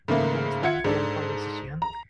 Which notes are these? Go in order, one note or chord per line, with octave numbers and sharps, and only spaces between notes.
G#2 C#3 A3 A#3
F4 E5 F#5 G#6 C#7
G#2 D4 A4
A#5